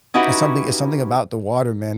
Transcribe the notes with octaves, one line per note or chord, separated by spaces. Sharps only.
C#4 D#4 E4 F#4 G4 B4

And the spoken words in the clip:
It's something. It's something about the water, man.